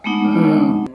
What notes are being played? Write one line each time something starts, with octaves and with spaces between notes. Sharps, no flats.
G#3 A3 B3 D4 D#4 F#5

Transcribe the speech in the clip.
Eh, Mm.